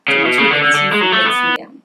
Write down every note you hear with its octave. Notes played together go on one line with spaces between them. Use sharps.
C#3
B2
C#3
D3
D3
D3
G#3
F#3
A3
B3